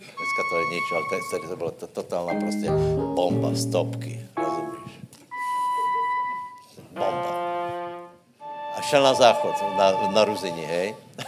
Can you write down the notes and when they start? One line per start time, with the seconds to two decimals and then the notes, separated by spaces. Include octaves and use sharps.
0.17 C#6
2.28 G#3 D#4 G5 C7
2.66 A1 D#2 G4 D#5
2.97 C#4 G#4 A#4
3.30 A#2 G3 A3 C#4
4.37 E4 F4 E5 G#5 C#6
5.32 B5
6.96 F3
8.44 D5 A5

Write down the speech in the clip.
Dneska to je nič, ale tady to byla to totálna prostě bomba, stopky, rozumíš? Bomba. A šel na záchod, na, na Ruzini, hej.